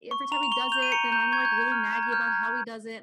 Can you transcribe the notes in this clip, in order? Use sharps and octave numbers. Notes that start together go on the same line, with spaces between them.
C#6
A#5 F7
F7
C#6 G7
G6 F7
D#7
A#5 C#7
A#5 G6
C#6 G#6
G6
A#5
G#6
F6
A#5
G#6
F6 G6
G#6
A#5